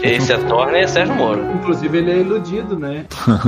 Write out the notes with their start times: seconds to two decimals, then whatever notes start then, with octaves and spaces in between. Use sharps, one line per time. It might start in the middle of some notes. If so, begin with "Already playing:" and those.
Already playing: F#4
0.11 C#3
0.28 C#3
0.37 F#4
0.45 F3 G#4
0.58 G#4
0.63 C#4
0.71 F#4
0.79 C#3 F4
0.97 F#3 D#4
1.10 B2 C#4
1.23 D#4
1.32 B2
1.37 F#4
1.49 F#3 G#4
1.67 F4
1.84 D#3
2.01 A#3
2.19 F3
2.35 F3
2.53 F#3